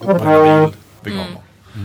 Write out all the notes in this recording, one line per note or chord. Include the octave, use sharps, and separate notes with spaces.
A#2
G3
F3
A2
D#3